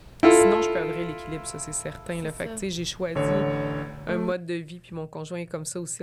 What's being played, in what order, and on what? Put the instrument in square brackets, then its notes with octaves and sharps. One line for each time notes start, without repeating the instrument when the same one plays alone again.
[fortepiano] E4 F4 A4
[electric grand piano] A1 D3 C#5
A3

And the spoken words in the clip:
Sinon, je perdrais l'équilibre, ça, c'est certain. C'est Fait que, tu sais, j'ai choisi un mode de vie, puis mon conjoint est comme ça aussi.